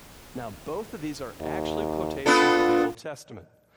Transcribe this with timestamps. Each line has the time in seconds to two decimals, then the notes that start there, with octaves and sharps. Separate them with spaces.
1.40 D#2
2.26 B3 D4 F4 A4